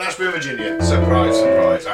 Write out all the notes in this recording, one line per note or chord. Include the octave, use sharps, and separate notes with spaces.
G6
E4
F2
E4
C#5
C4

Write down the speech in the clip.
Ashburn, Virginia. Surprise, Hey. surprise.